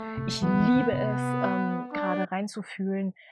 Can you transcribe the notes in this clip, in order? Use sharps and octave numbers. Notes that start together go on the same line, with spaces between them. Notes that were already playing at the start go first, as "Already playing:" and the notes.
Already playing: A3
C3
E3 B3
D3
E3
D3
C3 B3
D4